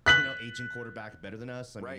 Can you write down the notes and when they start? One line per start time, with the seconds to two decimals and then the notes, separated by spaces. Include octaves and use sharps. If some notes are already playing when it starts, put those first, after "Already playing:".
0.06 F#6 B6 F#7